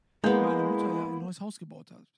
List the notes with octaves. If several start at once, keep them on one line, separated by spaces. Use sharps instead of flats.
G#3 A#3 B3 E4 G6